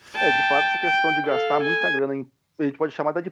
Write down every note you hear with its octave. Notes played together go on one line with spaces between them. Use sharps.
G5 A5
G5
A4 F5
G#5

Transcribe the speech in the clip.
É, de fato, essa questão de gastar muita grana, em, a gente pode chamar de